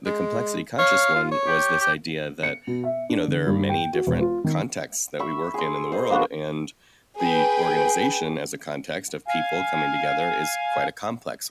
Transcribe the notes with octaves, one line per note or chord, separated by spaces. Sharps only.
G#3
C#5 F5
F4
C#5
G4
G4
C#7
B2
E5
D4
D3
G2
G5
F#4
E1
F4
D#3
E5 B5 C#6
G#4 C6
C5 D#5
A#3 B3 D4 F#4
G#4 B4 G5
F5 G#5